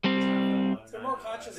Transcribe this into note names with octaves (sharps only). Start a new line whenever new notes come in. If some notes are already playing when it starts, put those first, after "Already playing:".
G3 C4